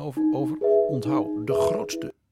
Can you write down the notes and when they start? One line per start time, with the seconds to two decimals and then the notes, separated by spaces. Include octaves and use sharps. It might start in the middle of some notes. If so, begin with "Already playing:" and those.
0.17 D#4
0.61 G#4 B4 E5
1.05 D#4
1.49 G#4 B4 E5
1.93 E4